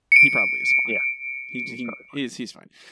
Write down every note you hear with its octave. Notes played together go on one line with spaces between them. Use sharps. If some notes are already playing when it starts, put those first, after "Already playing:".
C#7 D7